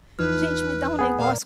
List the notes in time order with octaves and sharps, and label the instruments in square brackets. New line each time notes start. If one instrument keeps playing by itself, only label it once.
[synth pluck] E2 E3 F3 [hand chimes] D#4 F6 [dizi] B4
[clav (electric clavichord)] B3 G#4
[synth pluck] A#2 A#4 [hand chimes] D5 [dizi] F5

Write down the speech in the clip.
Gente, me dá um negócio